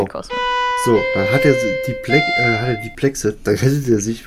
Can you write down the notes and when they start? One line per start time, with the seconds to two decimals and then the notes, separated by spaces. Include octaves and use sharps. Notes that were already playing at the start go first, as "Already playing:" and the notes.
0.30 B4
0.95 C5
2.10 F5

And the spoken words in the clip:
Geld kosten. So, dann hat er die, Plex, äh, hat er die Plexe, dann hätte er sich